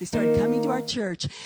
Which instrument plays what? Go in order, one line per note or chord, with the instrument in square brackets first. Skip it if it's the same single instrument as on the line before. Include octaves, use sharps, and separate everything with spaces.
[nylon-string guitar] D#3 A#3 D#4 F4 A#4 C5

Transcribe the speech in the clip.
They started coming to our church.